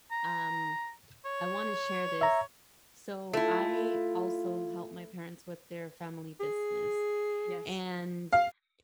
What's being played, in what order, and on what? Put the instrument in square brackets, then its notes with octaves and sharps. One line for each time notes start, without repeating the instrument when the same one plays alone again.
[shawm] A#5
C#5
[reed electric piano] E5 A#5
[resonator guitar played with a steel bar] A3 E4 [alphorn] F4
[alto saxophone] G#4
[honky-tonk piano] F5